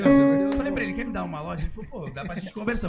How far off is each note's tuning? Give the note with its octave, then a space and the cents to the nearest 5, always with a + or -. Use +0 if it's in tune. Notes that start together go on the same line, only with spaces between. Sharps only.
C#4 +5